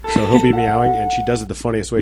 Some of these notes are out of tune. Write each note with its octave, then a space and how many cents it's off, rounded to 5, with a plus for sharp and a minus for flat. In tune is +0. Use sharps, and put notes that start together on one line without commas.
A4 +10
F#5 -15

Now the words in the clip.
So he'll be meowing, and she does it the funniest way.